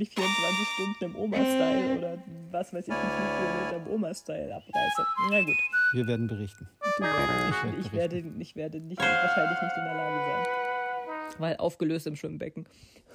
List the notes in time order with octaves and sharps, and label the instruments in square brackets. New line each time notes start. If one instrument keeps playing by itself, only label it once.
[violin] A#5 D6
[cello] C4
[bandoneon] D2 E4 C#5 D5 G#5 F6
[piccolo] G#5
E6
C6
E7
D#7
F#6
[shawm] D5
[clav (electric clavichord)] D#4 D5 [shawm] G#4
[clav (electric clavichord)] C#2 D5
B1
[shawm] F#4 [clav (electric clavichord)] G#4
[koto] C5 C#5 [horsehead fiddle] F5 [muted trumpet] F#5
[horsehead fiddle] B4
[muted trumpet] D#4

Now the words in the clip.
ich 24 Stunden im Oma-Style oder was weiß ich, wie viele Kilometer im Oma-Style abreiße. Na gut. Wir werden berichten. Du wirst berichten. Ich, werde, ich werde, ich werde nicht, wahrscheinlich nicht in der Lage sein. Weil aufgelöst im Schwimmbecken.